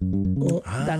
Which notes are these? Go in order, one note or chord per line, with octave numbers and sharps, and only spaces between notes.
F#2
G2
F#2
C#3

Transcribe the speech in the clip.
ont, dans